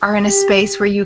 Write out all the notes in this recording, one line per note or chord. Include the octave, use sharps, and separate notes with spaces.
G4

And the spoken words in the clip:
are in a space where you